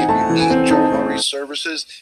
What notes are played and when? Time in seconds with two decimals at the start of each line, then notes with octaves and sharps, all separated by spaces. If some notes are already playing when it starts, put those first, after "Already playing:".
Already playing: E3 C4 D#4 F#5 G#5
0.09 A3 A5
0.30 E3
0.40 G#5
0.50 C4
0.71 D#4 A5
0.92 A3